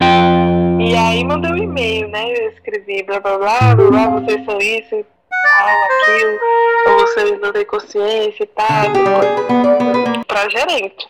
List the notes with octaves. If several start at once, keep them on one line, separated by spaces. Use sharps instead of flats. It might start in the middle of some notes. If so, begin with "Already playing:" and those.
F2 F4 G5
A2
G4
C4
F5
F#5
D5
A#5
C5
D#5
A#4
D3
G#4
G4
G3
G#4
B4
B3
D5
B3
B4
A#3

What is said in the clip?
e aí mandei um e-mail, né? Eu escrevi blá blá blá, blá blá, vocês são isso tal, aquilo, ou vocês não têm consciência e tal, essas coisas. Uhum. Pra gerente.